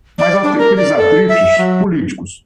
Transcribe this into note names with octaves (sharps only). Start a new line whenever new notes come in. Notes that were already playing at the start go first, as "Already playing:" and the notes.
D5
D4
A#4
D5
A4
E5
F#3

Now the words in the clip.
mas aqueles atritos políticos.